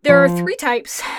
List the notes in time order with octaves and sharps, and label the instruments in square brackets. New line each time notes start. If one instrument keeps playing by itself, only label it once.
[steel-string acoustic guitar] F3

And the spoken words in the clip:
There are three types.